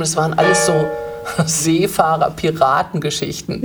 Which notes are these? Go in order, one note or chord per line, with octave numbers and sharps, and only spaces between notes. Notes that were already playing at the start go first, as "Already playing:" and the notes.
A#4 C#5 D5 G#5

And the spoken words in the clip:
Das waren alles so Seefahrer-, Piratengeschichten.